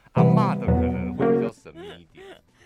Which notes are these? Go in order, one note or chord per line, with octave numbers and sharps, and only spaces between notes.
C3 E3 G3 B3
E2 B2 F#3 B3
C#3 F#3 A#3